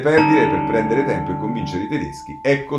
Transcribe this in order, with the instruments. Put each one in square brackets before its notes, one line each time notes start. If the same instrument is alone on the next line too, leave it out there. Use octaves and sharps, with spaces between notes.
[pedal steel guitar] D3 G3 C#4 [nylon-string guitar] D#4 [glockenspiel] A5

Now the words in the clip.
perdite per prendere tempo e convincere i tedeschi, ecco